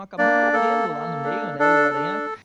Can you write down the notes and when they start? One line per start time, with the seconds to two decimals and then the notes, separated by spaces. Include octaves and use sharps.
0.18 A#3 D4 D5
0.53 A#3 A4
0.89 A#3
1.24 D4
1.59 D4 A4
1.95 D4